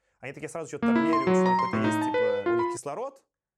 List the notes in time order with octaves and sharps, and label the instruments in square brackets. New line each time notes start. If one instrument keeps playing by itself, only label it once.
[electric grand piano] A#3
E4
C6
F#3
A#5
C6
A2
D#4
A5
B4
F4
B5